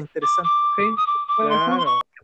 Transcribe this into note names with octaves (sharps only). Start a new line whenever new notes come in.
D6
D6
D#6
D6
D6
C6
C#6
C6
C#6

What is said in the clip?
interesantes. Sí. Claro,